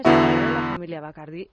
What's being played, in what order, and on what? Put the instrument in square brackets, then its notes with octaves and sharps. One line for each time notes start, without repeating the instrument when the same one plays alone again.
[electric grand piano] E2 D3 B3 F#4 [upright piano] E4